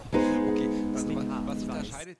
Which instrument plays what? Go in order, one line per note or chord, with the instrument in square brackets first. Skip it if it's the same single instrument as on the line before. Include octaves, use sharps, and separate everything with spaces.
[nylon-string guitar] G#3 B3 D#4 G#4 C5